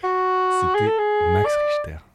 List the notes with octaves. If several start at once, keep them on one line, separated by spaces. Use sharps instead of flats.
F#4
G#4
A4
G#4
D5